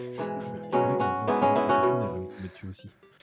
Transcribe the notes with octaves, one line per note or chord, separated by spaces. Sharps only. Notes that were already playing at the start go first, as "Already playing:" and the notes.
Already playing: B2
G#2 E3 G#3
B2 F#3 G#3 C#4
C#4 F#4
G#2 G#3 B3 E4
G#3 C#4
B3 E4
C#4 F#4
B2